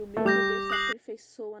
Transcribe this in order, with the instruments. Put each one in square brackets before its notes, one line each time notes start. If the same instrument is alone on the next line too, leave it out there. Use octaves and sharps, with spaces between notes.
[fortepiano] A3
[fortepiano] G3 [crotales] D6 G6 A#6
[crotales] D#6 F#6 C7 F#7